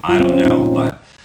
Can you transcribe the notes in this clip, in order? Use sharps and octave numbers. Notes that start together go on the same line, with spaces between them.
C3 G3 A#3 F4
C4
C#4
A#2 F3 G#3 D#4